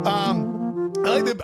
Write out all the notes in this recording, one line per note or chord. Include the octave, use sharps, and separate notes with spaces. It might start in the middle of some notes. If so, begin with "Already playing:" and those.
Already playing: D#3 F3
A#3
A3
A#3
A3
A#3
F4
G4
A3